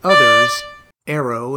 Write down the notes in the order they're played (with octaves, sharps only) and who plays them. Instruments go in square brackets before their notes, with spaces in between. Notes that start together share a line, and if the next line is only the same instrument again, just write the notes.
[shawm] D5